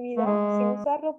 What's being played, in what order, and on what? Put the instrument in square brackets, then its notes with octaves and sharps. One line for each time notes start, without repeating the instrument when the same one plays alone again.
[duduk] A3
G#3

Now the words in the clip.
vida sin usarlo